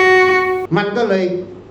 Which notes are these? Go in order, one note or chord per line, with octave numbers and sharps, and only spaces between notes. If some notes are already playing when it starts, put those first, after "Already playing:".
Already playing: F#4